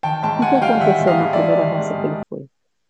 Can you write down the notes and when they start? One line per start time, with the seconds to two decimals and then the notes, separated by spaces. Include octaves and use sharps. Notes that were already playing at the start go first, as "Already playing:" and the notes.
0.03 D#3 G5 A5
0.23 G#2 G5 A5
0.42 G#2 F#5 G#5
0.61 G3 F5 G5
0.81 D#3 E5 F#5
1.01 G#2
1.07 D#5 F5
1.20 G#2
1.33 D5 E5
1.39 G3
1.59 D#3
1.78 G#2
1.98 G#2